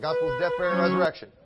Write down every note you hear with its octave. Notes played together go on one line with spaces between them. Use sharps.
B4
F#3 C#4 C#5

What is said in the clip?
Gospel is death, burial, and resurrection.